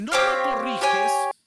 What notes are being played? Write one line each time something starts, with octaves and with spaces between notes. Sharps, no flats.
C4 G4 C#5 F5
G4 C#5 G#5